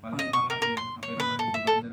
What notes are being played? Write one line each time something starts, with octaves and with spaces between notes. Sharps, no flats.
D#5
C#6
A#4
A#4
C6
C#5
B4
A4
E5
A4